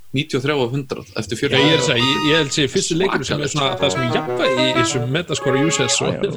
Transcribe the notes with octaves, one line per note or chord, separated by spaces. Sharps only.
B4
A#5 D#6
F#3
F#2
E4
D#3
B2
C5
D#4
E4
D3
G#4 C#5